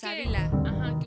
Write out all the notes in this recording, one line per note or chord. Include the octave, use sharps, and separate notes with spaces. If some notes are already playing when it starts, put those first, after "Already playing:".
D#1 A1 F2
G#1 B2 D#3
D#2 D3 G3 C4
G#1 G2 D#3
B2 D#3